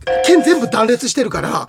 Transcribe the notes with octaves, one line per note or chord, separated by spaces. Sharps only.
C5 F5 F#5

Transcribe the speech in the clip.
剣全部断裂してるから。